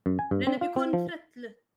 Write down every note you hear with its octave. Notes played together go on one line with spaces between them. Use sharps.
F#2
G#5
G2
C4
F4
C4
F3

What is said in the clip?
لأنه بيكون threat له